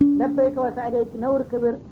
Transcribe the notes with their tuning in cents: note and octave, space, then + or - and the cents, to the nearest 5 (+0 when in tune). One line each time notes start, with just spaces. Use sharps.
D4 -40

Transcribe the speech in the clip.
ለበይከ ወሳይደች ነውር ክብር